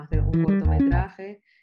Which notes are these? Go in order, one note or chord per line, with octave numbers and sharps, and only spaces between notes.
G1
E3
G3
D#2
C#4
B1